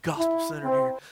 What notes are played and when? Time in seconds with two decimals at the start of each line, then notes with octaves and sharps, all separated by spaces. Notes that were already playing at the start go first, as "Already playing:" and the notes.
0.16 E4
0.64 C4